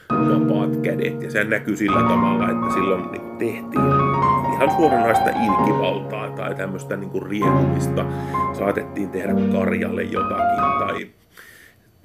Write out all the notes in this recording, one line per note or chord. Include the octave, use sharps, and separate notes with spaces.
C#2 C3 D#3 A#3 D#6
D#6
A#1 A#2 F3 C#6
A#5
C6
D#6
C#6
D#6
C#6
F2 C#3 G#3 D#6
D#6
C#6
A#5
C6
A#5
G5
G5
F5
G5
G#5
C6
C#2 C#3 G#3 A#5
F2 C#3 G3 C6
C6
G2 G3 A#3
D#6
F5
D#6
C#6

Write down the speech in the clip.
vapaat kädet, ja se näkyy sillä tavalla, että silloin niin kuin tehtiin ihan suoranaista ilkivaltaa tai tämmöistä niin kuin riehumista, saatettiin tehdä karjalle jotakin, tai